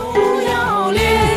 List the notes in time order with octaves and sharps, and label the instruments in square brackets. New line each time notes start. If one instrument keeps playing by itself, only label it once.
[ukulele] D4 G4 G#4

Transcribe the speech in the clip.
不要脸